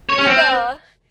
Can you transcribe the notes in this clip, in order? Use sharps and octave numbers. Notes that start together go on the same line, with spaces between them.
C#5
C#4
C4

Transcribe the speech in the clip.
那个。”